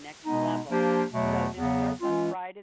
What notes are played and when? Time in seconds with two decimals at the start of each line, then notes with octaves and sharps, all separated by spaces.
0.24 B2 G#3 B3 D#4
0.68 F3 A#3 D4 G4 C5
1.13 E2 B2 F#3 A3
1.56 E2 C#3 F#3 B3
2.01 E3 G#3 C#4 F4